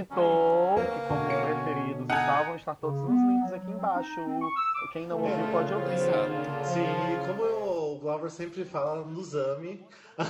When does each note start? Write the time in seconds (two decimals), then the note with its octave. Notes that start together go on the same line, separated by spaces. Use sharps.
0.10 D3 F#3 C#4
0.77 A#3 B4
1.09 B2 D3 F#4 G#5
1.29 C#4 C#7
2.10 D#4 A4 F#5 G#5
2.82 C#3
3.07 B3
3.41 F#3
3.58 F#3
3.78 C4
3.96 D#4
4.26 C4
4.42 C#6
4.56 E6
4.75 D6
5.12 F2 C#3 A3 F4
5.80 B3 G4 C5
6.30 A#2 D3
6.67 F3
7.38 C3 G#3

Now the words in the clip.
citou, que como preferidos e tal, vão estar todos nos links aqui embaixo. Quem não ouviu É, pode ouvir. exato. Sim, e como eu- o Glauber sempre fala, nos ame.